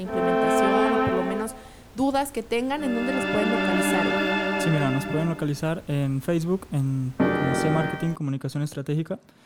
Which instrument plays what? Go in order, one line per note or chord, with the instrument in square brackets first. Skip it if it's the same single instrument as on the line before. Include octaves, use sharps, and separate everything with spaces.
[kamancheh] A3 C4
[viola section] G3 D4 D#4 F5 A5
[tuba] F1 [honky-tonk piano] F#2 G#3 D4 [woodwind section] D#3 G4